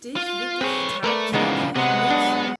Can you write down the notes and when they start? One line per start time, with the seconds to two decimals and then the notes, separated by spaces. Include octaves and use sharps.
0.16 F4
0.61 C4 G#4 B4 C#5
1.04 A3 A#4 B4 D5
1.34 C#3 E3 F3 G3 G#3 A#3 B3 D#4
1.76 C3 F#3 G#3 B3 F#5
2.10 D4